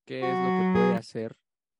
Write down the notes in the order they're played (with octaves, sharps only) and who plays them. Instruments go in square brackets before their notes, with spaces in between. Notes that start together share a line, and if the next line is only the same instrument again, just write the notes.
[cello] F#3 [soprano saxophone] F#4
[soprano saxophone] G#4